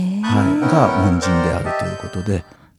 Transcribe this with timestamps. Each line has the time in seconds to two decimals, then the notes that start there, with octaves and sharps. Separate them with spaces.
0.24 A5 B5 C#6 D#6 F#6 G6
0.35 E4 A#4
0.61 B3 C#4 E4 A#4 F#5 G5
1.22 A#4 C5 D5 F#5 G5 A#5
1.65 G4 D#5 E5 A5
1.85 G6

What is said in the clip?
はい、が恩人であるということで。